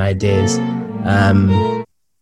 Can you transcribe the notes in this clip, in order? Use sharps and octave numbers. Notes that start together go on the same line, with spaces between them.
C3 F#3 A#3 A4
A2 G3 A#3
A#2 A3 A#4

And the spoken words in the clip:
ideas. Um,